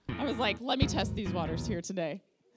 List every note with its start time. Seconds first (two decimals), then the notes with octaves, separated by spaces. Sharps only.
0.09 E2 A2
0.82 A#1 D#2 G#2 F#3
1.25 G2 B2 E3
1.45 A#1 D#2 B2